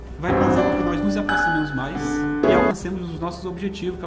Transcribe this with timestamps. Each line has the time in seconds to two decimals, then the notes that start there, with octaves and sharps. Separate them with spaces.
0.28 A1 G2 C4 F#4
0.56 D4 D5
1.29 G#5 F#6
1.95 D3
2.43 A3 B3 C#4 E4 G#4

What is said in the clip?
vai fazer com que nós nos aproximemos mais e alcancemos os nossos objetivos, que é